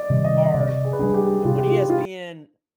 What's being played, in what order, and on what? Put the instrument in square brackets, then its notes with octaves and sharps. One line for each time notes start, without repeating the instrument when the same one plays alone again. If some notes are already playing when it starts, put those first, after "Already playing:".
Already playing: [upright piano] D5 D#5
[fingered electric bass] C3 D#3 G3
[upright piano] D#5
D#5
[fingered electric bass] C3 [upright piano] D5
[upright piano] G#4
B4
[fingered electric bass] G3 B3 D4 [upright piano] G#4
[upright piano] G4
[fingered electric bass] C3 [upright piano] F4
[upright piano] G4
F4
F4